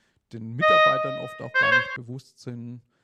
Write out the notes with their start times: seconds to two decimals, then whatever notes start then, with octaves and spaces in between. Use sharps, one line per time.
0.62 D#5
1.55 C5
1.63 C#5
1.72 C5